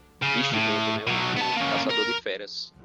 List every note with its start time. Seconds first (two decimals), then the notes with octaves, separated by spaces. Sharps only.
0.22 C#3
0.53 A2
1.07 B2 F#3
1.37 B3 A5
1.57 A#3 C#4
1.91 A#4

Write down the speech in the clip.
Beast Hunter, né? O, o caçador de feras.